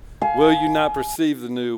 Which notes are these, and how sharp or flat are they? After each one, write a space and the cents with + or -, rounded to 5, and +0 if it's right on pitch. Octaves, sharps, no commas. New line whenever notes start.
F5 +0 G#5 +30